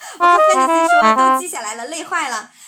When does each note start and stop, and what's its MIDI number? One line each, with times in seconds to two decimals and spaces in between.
0.21 0.36 65
0.38 0.53 75
0.55 0.64 60
0.67 0.86 64
0.88 1.00 77
1.02 1.11 57
1.16 1.35 60